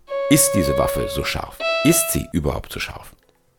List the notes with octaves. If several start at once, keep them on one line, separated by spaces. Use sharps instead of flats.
C#5
E5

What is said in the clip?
ist diese Waffe so scharf? Ist sie überhaupt so scharf?